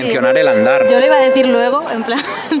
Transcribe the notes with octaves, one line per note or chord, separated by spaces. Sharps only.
C5